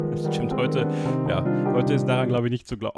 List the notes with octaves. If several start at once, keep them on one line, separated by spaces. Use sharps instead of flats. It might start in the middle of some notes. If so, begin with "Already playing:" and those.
Already playing: D#3 F3 G3 G#3 B3
D#3 G3 B3
G#3 C4
D#3
B3 D4
C3 C4 D#4
C4 D#4
G3 D4 F4
D#4 G4
C3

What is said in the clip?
Ja, stimmt, heute, ja, heute ist daran, glaube ich, nicht zu glauben.